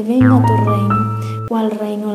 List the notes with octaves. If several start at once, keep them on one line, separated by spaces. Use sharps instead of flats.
A2
A#5
D6
E6